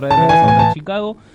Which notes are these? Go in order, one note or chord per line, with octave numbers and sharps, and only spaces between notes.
A5
E3
G#5
A2
G#5
A5